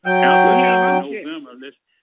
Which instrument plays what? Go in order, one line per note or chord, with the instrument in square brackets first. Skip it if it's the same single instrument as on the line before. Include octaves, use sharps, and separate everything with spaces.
[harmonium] F#3 G5